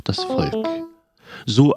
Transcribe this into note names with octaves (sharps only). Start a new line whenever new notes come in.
F#4
C4
G4
A3
E4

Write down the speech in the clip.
das Volk. So